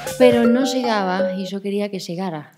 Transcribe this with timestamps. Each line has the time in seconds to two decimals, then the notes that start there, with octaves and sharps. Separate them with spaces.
0.06 C5
0.21 D5
0.45 B4
0.62 C#4
0.84 G#5
1.19 C#5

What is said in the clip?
Pero no llegaba y yo quería que llegara.